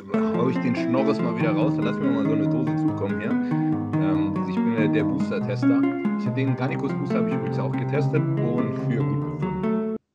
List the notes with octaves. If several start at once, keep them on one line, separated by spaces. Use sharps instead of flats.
A3
F3
C4
E4
A3
F3
D#3
D#2
G#3
C#4
D#3
D#2
D#3
G#2
G#3
B3
D#3
G#2
D#3
G2
F#3
A#3
D#3
G2
G#3
B2
C#4
F4
G#3
B2
C3
C2
F3
A3
C3
C2
C3
C#2
E3
G#3
C3
C#2
D3
D#2
F#3
A3